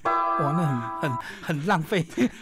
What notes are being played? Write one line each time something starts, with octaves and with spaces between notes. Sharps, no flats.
E4 G5 D6 D#6